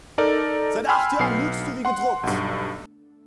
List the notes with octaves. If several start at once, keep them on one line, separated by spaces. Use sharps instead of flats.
D#4 A4 A#4 D5
G5 G#5 B5 C6 E6 F6
B1 B3 C7
F#5 C6
B1 G2